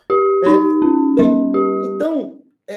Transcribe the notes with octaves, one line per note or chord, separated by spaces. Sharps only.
G4
D#4
C#4
G3
G4